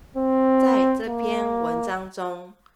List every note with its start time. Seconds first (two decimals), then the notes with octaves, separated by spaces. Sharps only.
0.17 C4
1.07 A#3